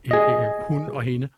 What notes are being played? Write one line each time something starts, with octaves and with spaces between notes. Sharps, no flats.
G#4 D#5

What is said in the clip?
øh, øh, hun og hende?